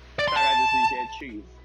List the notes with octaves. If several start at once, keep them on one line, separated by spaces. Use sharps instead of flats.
D5
C6
A5